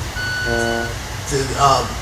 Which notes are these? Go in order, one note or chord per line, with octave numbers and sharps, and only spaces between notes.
F#6
A#2